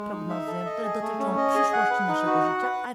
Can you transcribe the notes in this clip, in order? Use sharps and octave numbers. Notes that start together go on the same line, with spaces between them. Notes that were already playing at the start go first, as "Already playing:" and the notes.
Already playing: G#3
D#4
E5
A4
D#5
G#4
A3
C#4
D#5
G#4
F#5
B4
D#4
F#4
F#5
B4